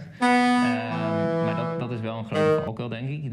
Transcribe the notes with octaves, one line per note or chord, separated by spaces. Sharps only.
B3
E3
D#3